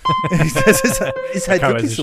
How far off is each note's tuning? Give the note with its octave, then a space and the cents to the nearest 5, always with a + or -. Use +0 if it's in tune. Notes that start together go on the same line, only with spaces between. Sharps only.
C6 -15
C5 +30
C5 -25